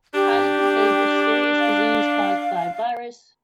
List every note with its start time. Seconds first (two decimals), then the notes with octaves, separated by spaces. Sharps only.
0.14 D4 G4
1.60 F5